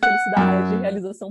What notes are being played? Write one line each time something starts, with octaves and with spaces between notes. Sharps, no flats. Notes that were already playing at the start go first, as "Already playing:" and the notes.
F#5
F#2